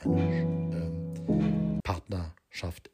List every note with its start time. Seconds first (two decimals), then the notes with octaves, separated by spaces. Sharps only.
0.05 F#2 E3 B3
1.28 C#2 C#3 E3 G#3 D#4